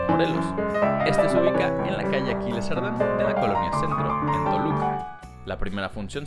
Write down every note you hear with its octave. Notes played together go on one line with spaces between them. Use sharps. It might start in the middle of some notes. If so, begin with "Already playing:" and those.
Already playing: C5 D5
E3
F#2
G#3
D#5
C#2 D5 E5
D#5 F5
G3
D#5
D5 E5
C3
C5 D5
D5
E3 B4 C#5
C#2
G3
C2
C2
B2
G#3 C5 D5
C#5 D#5
C2
F5 G5
C2
A#5 C6
D2 C6 D6
C#6 D#6
D2
C6 D6
D3
A#5 C6
G3 G5 A5
D2
F#5 G#5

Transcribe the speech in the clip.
Morelos. Este se ubica en la calle Aquiles Sardán de la Colonia Centro, en Toluca. La primera función